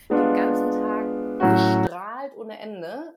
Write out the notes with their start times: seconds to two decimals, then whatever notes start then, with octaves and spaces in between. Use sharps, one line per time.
0.10 G#3 B3 D4 F4
1.40 A2 F#3 C#4 F#4